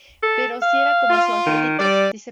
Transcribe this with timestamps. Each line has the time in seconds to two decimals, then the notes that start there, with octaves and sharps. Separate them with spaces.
0.23 A4
0.62 F5
1.10 F4
1.47 D#3
1.79 G3 D5